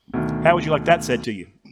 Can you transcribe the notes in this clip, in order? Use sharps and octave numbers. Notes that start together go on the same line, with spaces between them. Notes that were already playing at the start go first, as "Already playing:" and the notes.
D2 B2 D#3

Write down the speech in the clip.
How would you like that said to you?